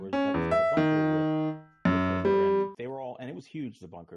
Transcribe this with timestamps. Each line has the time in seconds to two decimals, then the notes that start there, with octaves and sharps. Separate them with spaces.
0.13 C#4
0.34 E2
0.51 E5
0.77 D#3
1.85 F#2
2.25 G3